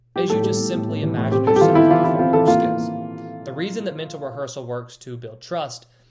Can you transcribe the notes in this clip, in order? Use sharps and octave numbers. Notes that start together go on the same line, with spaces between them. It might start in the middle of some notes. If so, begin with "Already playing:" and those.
G3 G4
A2 A4
G3 G4
A2
A2
A2
E3
A2
C4 G4
G3 A4
G4
E3 F4
E3 E4
E3 F4
E3 E4
C4 F4
E3 A4
A#3 F4
A#3
A#3